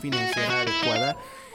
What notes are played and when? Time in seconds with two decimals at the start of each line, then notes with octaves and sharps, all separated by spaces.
0.13 F#4
0.33 D#5 G#5
0.50 F#4
0.67 E4
0.83 D#4
0.96 F5